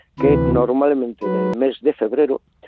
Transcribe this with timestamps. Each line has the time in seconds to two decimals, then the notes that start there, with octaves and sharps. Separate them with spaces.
0.19 D2 C3 E3 B4
1.23 F#3 B4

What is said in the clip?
que normalmente en el mes de febrero